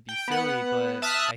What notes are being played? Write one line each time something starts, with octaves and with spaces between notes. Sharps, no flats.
G5
B3 F#5
E5 A5 D#6 F6 F#6